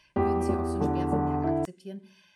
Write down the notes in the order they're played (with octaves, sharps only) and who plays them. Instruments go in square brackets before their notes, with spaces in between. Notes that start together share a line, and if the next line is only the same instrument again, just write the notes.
[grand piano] E2 G4
G4
E2
D3
D3
E4